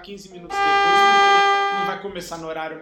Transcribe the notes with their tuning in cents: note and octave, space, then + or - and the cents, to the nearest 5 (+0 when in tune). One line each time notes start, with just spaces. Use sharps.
G4 +30